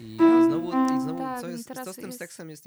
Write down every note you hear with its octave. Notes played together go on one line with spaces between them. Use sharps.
E4
C4